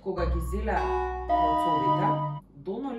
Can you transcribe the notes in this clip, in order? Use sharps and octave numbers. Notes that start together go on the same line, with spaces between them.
B1 C#6
F#4 G#5 B5
D#4 F5 B5
D3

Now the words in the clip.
кога ги зеле плацовите, Долно